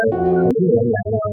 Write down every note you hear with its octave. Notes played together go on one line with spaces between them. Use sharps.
F2 F#4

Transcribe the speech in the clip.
很多人来了